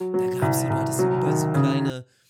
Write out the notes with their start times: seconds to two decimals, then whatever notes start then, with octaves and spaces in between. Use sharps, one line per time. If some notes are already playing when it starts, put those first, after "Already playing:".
Already playing: F#3
0.14 F#3
0.42 C2
0.70 C2
0.99 F#3
1.26 D#3
1.54 C#3